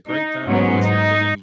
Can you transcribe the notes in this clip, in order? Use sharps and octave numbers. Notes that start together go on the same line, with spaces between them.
D#4
G#2 F#3 B3 C#4
D#4